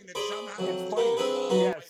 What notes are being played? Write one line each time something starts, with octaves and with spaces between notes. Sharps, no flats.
G#4 C5 D5 B5 D6
F2 F#3
A#3 B3 G4
C4 D4 E4 G#4 B4
F#3 B3 D#4 F#4 B4